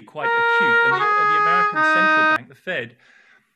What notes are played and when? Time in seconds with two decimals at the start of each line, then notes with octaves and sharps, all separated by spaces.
0.23 A#4
0.92 F#4
1.00 G#4
1.76 D#4